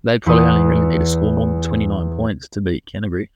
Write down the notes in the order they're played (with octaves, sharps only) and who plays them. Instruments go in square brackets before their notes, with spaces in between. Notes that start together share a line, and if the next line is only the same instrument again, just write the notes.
[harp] E2 B4 D#6